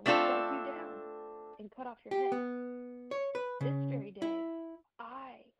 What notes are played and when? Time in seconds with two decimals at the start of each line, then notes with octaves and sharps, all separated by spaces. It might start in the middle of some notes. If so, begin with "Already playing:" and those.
0.06 A3 C4 D4 F4 A4
2.11 G4
2.32 B3
3.11 C#5
3.35 B4
3.61 C#3
4.22 E4